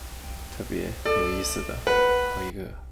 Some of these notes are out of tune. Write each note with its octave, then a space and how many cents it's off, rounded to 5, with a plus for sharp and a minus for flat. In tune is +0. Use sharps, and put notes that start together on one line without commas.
A4 +0 D5 +30
B4 +0 F#5 +0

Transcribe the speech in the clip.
特别有意思的和一个